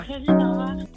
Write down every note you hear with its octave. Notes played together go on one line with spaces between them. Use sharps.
F#3 C#4 D#4